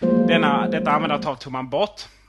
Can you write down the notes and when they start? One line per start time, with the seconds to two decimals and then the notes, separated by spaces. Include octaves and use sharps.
0.01 F3 F#3 G#3 A#3 F4 C5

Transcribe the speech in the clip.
Denna, detta användaravtal tog man bort.